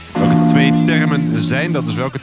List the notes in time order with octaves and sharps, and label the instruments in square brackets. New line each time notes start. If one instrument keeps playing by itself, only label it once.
[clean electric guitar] E3 A#3 D4 F4 F#4 A5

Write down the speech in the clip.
Welke twee termen zijn dat? Dus welke